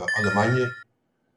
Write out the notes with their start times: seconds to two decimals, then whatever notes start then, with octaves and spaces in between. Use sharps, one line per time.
0.08 A6
0.16 A#6
0.24 F6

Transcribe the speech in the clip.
Allemagne